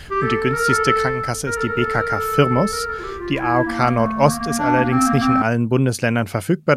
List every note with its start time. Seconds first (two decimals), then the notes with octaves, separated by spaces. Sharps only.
0.11 G4
0.22 A4
0.53 A#4
0.69 A4
0.85 A4
1.47 A#4
1.57 A4
1.68 A#4
1.79 A4
1.94 A#4
2.10 A4
2.73 A#4
2.87 A4
2.99 F4
3.04 G4
3.19 F4
3.35 E4
3.66 A#3
3.97 A3
4.29 A#3
4.39 A#3
4.50 A#3
4.59 D4
4.76 A#3
4.92 C4
5.06 A#3
5.22 C4